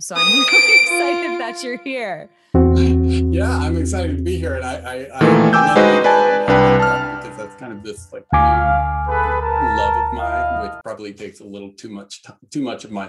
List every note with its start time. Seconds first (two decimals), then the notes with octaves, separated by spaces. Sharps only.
0.17 D#6
0.50 D7
0.89 F4
2.54 E2 C4 F#4
5.21 A#2 D#3 E3 A3
5.53 G5 G#5 D6 E6 G6
5.76 G#3 D#4 F#4 B4 C5 D#5
6.04 B4 D5 G#5 A5
6.48 C2 D4 B4 G5
6.80 A5 F6
8.33 D2 F5 G#5 D6
9.08 G#4 A4 B4
9.42 A#4 A5
10.19 E4 D#5 F5